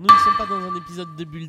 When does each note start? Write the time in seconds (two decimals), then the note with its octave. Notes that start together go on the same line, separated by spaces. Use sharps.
0.09 D6